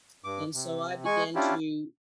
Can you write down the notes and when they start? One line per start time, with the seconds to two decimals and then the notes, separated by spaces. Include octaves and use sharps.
0.24 G2 D6
0.54 C3
1.05 G#3 G#5 C#6
1.36 C#4 D4 E4 F4 G4